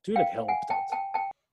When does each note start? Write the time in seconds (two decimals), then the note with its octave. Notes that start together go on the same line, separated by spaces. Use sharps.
0.16 F5 G5
0.48 F#5 G#5
0.70 G5 A5
0.92 G5 A5
1.14 G5 A5